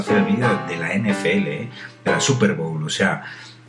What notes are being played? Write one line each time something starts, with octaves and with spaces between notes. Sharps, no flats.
A3 A#3 C#4 G#4
C3 C4 F#4 G#5 D6
G3 D4
F4 G#4 B4 C#5 B5 C6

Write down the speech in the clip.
hacer el vídeo de la NFL, eh, de la Super Bowl, o sea,